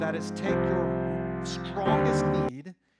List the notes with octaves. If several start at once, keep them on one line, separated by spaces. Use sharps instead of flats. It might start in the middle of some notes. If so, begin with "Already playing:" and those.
Already playing: G#2 F3 C4
C2 C3 F3 C4
D#2 D3 G3 C4 G4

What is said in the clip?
that is take your strongest need